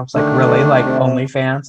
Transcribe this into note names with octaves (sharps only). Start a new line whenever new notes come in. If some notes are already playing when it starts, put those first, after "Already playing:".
D3 D#3 A3 D4
C3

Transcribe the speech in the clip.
was like, really, like OnlyFans,